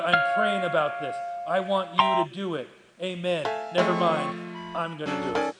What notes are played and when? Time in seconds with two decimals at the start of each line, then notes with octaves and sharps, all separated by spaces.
0.13 C#5 F5 F6
1.99 E5 G5 A#5 C6
3.45 A3 E5 F5 G#5
3.78 F3 G#3 A3 C4 F4 C#5 E5 C#6
4.55 B5
5.06 F#3 C#4 D4 A4
5.35 D#3 C#4 D5 G#5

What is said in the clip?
I'm praying about this. I want you to do it. Amen. Never mind. I'm going to do it.